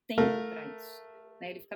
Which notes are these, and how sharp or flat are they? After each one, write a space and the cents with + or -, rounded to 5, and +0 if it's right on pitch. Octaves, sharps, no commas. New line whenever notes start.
A3 +0 A#4 +5 F5 +25